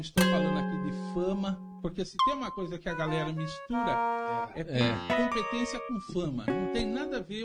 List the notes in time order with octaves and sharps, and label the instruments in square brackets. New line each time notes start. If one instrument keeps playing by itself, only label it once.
[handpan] F#3 [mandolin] G#4 C5
[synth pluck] C6
[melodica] B4
F4 A5
C#5
A#3 A#4
[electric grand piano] F2
[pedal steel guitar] B3 B4 D#5 [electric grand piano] E5
[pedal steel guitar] A#4 C#5 D#5 [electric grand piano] D6
[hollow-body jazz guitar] C#4 F#4